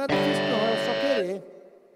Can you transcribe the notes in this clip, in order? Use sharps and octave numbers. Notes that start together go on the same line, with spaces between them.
D3 G3 C#5 E5